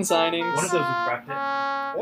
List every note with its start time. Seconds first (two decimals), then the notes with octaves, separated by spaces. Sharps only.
0.10 A4
0.40 A#4
0.69 F4
1.30 C#4